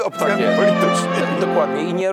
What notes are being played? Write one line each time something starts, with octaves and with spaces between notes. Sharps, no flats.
F3 A3 C4 E5
D#5
D5
C#5
G4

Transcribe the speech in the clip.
opcjami jest. politycznymi. E, Dokładnie i nie